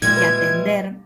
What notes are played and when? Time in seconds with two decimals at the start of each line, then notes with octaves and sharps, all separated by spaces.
0.02 A#2 G3 G#3 E4 G#6
0.17 B4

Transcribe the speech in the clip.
atender.